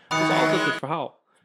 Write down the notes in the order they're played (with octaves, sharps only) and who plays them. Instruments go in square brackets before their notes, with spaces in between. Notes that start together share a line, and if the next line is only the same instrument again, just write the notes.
[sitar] B2 D#3 [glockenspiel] B5 D#6 F#6 C#7
[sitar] D#3 F#3
E3 G#3